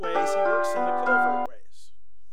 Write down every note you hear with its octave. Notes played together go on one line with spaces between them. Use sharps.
A4
D4 G4
F4
B3
B3 F5